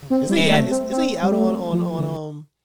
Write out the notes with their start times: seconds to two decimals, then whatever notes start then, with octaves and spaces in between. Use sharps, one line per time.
0.10 C4
0.29 G3
0.50 A3
0.70 C4
0.91 C4
1.22 G3
1.32 A3
1.72 F3
1.98 D3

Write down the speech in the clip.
Isn't he? And- is, isn't he out on on on um?